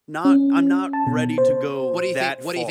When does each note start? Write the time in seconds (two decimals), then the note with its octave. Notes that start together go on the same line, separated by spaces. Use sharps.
0.25 C#4
0.93 A5
1.07 B2
1.38 C5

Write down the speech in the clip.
Not I'm not ready to go. What do you that think? What do you far.